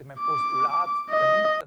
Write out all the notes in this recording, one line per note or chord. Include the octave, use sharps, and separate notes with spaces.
D6
D#5